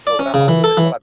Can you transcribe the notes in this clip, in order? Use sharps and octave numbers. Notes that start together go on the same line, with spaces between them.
D5
C#4
C#3
E3
A4
E3